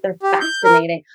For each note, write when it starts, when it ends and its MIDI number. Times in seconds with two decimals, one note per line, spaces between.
0.23 0.38 67
0.41 0.62 91
0.64 0.77 70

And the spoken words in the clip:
they're fascinating